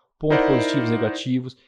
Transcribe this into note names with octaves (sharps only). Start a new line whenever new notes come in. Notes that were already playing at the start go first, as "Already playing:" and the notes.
D#4 E4 A#4 C5 D5 F#5